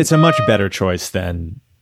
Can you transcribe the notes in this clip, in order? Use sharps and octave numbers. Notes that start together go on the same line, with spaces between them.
D#5